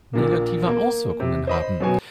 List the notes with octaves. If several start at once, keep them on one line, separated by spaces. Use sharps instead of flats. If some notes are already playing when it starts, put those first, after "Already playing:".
A#1 A#2 A#3
A#3
C3
C5 D#5 B5
F#2 B2 G#5